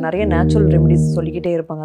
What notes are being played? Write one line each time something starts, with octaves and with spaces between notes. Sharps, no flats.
D#2